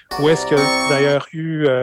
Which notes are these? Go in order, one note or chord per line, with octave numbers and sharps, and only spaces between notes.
C2 F#4 D5 A#5
C4 C#6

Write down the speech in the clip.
où est-ce qu'il y a d'ailleurs eu